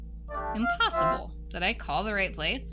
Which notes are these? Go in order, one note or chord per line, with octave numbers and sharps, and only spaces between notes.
A3 D4 G4 D5
F5
C4 F4 E5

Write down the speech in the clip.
Impossible. Did I call the right place?